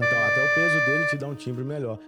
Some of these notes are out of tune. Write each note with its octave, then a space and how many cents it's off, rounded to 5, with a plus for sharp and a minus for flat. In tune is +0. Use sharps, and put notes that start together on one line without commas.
D5 +5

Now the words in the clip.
Então, né? até o peso dele te dá um timbre melhor.